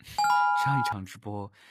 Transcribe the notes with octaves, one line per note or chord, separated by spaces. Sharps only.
G#5
F6
B5